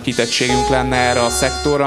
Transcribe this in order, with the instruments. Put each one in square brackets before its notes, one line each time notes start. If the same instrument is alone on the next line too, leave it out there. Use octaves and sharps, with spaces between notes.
[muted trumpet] D4
[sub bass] A#1 [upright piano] G#4
[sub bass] F2 [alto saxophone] F#4 [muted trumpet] F5
[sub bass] C#2